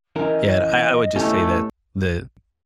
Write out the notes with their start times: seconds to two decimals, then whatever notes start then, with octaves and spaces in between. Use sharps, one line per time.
0.16 E3 C#4 A#4 D#5
1.16 A2 A3 B3 C#4 G4